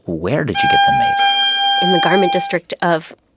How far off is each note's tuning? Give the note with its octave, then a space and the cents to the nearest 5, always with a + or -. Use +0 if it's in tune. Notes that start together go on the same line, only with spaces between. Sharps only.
G5 +35
G5 +25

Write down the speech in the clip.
Where did you get them made? in the garment district of